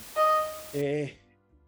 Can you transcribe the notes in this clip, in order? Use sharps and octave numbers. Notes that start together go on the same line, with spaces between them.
D#5